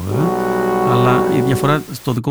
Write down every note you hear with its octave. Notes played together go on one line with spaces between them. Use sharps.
B1 G3 F#4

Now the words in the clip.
βέβαια, αλλά η διαφορά στο δικό